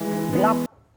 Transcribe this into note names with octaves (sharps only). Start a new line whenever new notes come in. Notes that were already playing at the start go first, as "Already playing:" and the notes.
Already playing: E3 G#3
E3
B3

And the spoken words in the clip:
gelap,